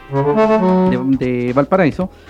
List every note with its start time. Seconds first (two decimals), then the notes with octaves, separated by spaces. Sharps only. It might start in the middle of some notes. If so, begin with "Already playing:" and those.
0.11 C#3
0.23 D3
0.35 A3
0.47 A3
0.59 F#3